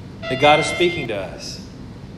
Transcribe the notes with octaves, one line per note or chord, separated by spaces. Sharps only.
E5 F5
E5 C7 G7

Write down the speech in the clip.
that God is speaking to us?